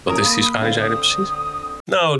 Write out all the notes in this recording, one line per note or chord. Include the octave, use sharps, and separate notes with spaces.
C#4 A#4 D#6
A#3 B5
D3 C4 F5
D#6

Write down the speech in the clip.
wat is die schaduwzijde precies? Nou,